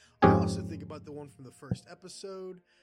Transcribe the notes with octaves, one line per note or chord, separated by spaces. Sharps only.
F2 G#2 C#4 G4 G#4 G#5